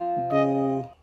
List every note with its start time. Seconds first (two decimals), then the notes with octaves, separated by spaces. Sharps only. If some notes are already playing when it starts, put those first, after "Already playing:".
Already playing: F3 C4 F4
0.31 D#5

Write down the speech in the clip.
do,